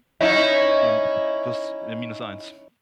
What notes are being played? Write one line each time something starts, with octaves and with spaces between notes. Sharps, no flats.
C#4 D#4 E4